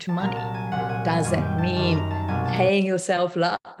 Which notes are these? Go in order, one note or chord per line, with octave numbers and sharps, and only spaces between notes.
A5
C2 A#2 F#3 A#5
A5
G#5
C2 A#2 F#3 F#5
G#5
G#5
F#2 D#3 G3 G#5
G5
A5
F#2 D#3 G3 A5
A#5
A5
C2 B2 G3 G#5
A5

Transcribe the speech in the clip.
to money? Does that mm. mean paying yourself la-